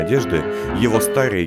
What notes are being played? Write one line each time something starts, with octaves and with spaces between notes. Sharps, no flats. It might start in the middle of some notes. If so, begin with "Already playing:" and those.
Already playing: G#3 E5
F2
G#3
E2
G#3 D5